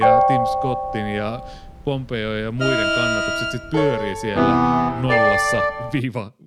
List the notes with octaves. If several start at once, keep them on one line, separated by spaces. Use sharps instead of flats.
C5 D5 G5 C#6
E4 D#5 F6
A4 C#5
E2 C3 E3 B3
A4 D5 G5 C7